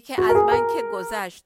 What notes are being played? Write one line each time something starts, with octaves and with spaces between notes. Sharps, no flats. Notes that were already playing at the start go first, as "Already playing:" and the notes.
F#4
A#4
G#4
A#4